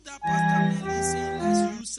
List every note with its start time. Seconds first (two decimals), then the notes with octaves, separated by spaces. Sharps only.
0.22 E3 G3 G#5 A#6
0.82 E2 G4
1.38 G#3 F4